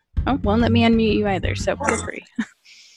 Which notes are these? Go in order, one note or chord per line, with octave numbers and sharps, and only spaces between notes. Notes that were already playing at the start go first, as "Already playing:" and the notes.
E2
F2
F2
G2
F2
G2
A2
G2
F2